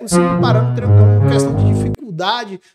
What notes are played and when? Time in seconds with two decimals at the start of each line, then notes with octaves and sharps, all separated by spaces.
0.12 F3
0.42 B2
0.82 G#2
1.21 C#3
1.52 G#1